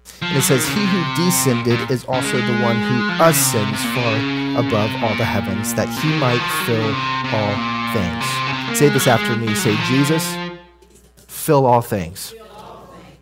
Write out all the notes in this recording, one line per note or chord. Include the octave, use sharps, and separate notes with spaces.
F3
F#3
F3
D#3
C#3
C3
A#2
A#2
C#3
G#3
G#3
F3
D#3
C#3
C3
C3
A#2
C3
C#3
C3
A#2
C3
D#3
C#3
D#3
F3
D#3
F#3
D#3
C#3
C3
C3
A#2
C3
C#3
C3
A#3
G#3
A#3
F#3
G#3
G#3
G#3
F#3
C#3
D#3
F3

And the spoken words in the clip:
And it says, He who descended is also the one who ascends far above all the heavens, that he might fill all things. Say this after me. Say, Jesus, fill all things.